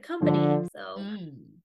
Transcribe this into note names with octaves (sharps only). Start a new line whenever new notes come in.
D3 F3